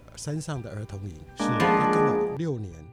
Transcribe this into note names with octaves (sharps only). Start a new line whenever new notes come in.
G#3 A#3 D4
F3 B3 G#4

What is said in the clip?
山上的儿童营，是。他刚好六年，